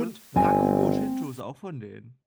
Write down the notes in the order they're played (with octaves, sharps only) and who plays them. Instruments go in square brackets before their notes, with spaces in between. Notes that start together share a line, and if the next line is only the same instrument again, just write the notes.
[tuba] G1 [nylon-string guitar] C4 G#5